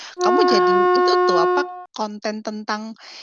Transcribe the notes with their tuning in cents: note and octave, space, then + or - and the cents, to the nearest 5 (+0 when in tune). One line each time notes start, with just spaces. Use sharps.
F#4 -45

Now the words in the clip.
kamu jadi itu tuh apa konten tentang